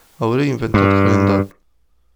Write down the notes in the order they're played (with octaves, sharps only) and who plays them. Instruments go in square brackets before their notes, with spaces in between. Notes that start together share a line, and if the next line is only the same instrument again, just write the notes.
[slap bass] G2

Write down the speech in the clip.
au reinventat calendarul.